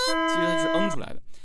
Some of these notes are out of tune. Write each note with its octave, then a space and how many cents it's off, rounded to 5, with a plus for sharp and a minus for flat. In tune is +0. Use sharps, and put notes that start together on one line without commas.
E4 -30 B5 +40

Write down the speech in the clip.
其实它就是嗯出来的。